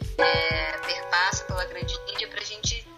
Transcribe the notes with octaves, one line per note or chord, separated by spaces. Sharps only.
B4 C#5 G5 G#5 C6 G#6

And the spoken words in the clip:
é, perpassa pela grande mídia para a gente.